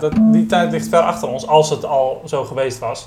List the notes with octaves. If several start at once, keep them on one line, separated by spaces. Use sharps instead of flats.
A3 B3
A3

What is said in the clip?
Dat, die tijd ligt ver achter ons, als het al zo geweest was.